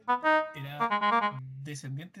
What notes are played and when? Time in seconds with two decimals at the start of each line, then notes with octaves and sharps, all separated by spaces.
0.09 B3
0.25 D#4
0.80 A#3
0.91 G#3
1.02 G#3
1.11 A#3
1.21 G#3